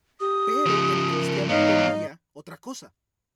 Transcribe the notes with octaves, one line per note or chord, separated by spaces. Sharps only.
G4 D#6
C#3 F3
A#4
G#2 E3 B3 D#4 C#5 F5